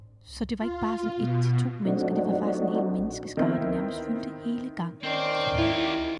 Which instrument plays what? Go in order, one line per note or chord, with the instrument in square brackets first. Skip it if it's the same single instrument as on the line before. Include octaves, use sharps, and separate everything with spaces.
[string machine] F4
B2
[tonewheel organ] F#3 A3 C4 D4 D#4 F#4
[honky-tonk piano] D#3 B3 C4 E4
[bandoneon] D#3 [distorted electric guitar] C4 C5 [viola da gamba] C#4 D5
[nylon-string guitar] E4 [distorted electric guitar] F4 G4